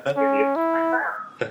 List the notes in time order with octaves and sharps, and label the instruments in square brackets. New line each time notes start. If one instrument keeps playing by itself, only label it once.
[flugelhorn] C#4
E4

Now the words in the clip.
can say.